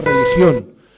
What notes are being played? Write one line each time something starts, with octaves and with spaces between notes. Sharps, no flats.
B4